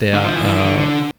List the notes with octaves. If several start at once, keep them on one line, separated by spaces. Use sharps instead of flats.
D3
F3
E3
E3
D3
D3